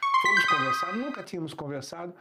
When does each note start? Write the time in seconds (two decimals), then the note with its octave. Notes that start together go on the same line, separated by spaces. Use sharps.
0.03 C#6
0.14 C6
0.25 B6
0.37 G6
0.48 D#6